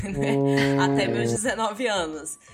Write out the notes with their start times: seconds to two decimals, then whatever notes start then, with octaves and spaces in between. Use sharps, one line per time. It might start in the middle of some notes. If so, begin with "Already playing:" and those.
0.14 C#3
1.03 A#2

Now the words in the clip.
né? Até meus 19 anos.